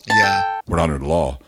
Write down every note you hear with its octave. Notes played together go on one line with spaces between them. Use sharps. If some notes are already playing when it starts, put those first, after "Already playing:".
A5
A4 G5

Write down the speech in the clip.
Yeah. We're not under the law.